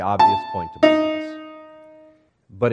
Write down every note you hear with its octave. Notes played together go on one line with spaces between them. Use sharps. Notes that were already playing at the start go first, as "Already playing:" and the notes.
A5
D#4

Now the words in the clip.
obvious point to most of us, but